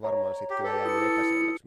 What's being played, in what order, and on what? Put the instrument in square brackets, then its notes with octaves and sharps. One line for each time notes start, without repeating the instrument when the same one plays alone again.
[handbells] C#5 A#5
[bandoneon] G4
[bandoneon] A4 [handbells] B4
[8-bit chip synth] E4 C#7 [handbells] D#6